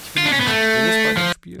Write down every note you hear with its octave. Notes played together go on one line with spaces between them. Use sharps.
F4
D4
C#4
B3
A3
F3